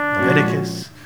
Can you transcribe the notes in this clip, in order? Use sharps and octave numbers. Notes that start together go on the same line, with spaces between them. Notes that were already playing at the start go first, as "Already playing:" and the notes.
Already playing: D4
A#2 F3 G#3 C#4 F#4